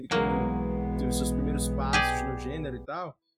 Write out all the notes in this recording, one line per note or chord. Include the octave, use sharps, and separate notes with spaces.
B1 E3 F#3 G#3 A#3 B3
G4 G#4 D5